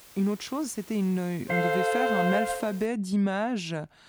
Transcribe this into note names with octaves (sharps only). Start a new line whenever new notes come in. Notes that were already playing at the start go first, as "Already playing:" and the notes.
A4 C5 F5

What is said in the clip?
une autre chose, c'était on devait faire un alphabet d'images